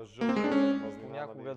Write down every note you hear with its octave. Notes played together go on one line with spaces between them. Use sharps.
A#3
C4
G#3
D4
C#4